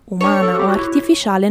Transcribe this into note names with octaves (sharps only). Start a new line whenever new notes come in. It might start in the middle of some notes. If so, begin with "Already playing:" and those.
D4 C#5
A4
F#4
G4
F#4
E4